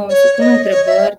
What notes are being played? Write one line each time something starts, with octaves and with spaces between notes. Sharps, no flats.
C#5
C#5
D#5
C#5
E5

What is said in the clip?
să pun întrebări